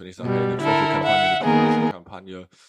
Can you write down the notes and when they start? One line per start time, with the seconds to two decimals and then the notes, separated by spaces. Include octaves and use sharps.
0.22 B2 G3
0.62 D3 E4 A4 A#4
1.03 E5 F#5
1.43 D#3 A#3 B3 G#4 A#4